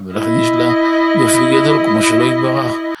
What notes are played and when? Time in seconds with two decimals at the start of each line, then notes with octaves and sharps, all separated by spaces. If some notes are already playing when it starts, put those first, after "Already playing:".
0.16 E4 D#5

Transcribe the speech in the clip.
ולכן יש לה יופי גדול, כמו שלא יתברך,